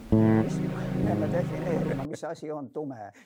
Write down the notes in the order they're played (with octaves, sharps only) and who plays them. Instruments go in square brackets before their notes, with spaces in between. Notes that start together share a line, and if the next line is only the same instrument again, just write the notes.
[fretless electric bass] A2 [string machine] C3 D#3 F#3
[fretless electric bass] G#2